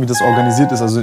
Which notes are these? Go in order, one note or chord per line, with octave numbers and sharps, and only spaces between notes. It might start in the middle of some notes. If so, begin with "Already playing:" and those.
G#5
C5
A#5
F#5